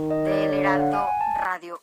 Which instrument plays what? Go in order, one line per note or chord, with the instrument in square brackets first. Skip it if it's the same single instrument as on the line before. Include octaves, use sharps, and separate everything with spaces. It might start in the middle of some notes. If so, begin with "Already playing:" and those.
Already playing: [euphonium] D#3
[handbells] D#5
C#5
D5
[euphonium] D3 [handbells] C#5
[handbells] F5
F#5
G#5
G#5
A5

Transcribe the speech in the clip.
del Heraldo Radio.